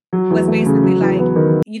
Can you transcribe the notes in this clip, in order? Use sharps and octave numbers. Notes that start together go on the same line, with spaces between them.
F#3
E2
A3
C#3
F#3
E2
B3
D#3